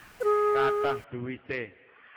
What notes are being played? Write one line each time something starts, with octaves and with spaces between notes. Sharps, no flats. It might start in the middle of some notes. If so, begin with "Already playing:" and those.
B4
G#4